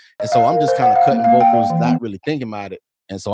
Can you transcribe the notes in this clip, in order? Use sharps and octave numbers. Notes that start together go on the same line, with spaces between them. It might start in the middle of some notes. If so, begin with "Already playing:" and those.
D#5
F5
A#4
C5
F#5
F5
A#3
F5
G5
D5
E3
B3